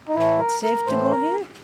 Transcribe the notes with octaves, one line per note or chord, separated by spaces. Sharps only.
D#4
A2 E3 A3 E4
A#4
A#4
A2 E3 A3 C5
A#4